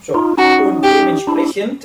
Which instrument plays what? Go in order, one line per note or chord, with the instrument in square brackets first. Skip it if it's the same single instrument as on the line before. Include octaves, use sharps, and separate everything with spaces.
[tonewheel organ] D#4 F4
[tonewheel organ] C#4 D#4 [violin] F#4
[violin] G4
[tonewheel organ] D4 E4